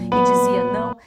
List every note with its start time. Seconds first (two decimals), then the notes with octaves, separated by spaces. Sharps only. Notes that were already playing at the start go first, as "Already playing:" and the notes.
Already playing: A#2 F#3
0.12 B3 B4